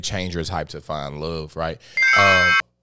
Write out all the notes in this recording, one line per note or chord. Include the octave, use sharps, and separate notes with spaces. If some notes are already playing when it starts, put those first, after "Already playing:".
C7
G6
C#7
E6
C#6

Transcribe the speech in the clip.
change your type to find love, right? Um,